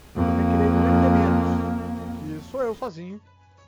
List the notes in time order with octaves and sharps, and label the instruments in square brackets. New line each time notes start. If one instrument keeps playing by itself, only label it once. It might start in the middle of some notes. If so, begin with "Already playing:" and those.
[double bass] F2 A#3